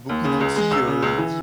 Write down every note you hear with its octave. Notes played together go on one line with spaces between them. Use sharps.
D#2
C#3
C#2
G#3
C#2 E6
C#3
C#2
E3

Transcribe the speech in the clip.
beaucoup d'outils euh, dits